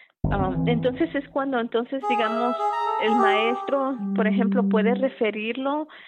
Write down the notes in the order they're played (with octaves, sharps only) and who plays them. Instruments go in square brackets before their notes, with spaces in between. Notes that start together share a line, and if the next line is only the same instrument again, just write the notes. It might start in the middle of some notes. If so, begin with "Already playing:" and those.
[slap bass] G1
C4
E3
[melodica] G#4
E5
E5
G#4
A#5
A4
G#4
G4
[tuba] G3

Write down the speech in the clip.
entonces es cuando entonces digamos el maestro, por ejemplo, puede referirlo